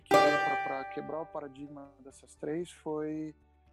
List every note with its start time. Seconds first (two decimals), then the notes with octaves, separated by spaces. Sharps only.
0.11 G4 D5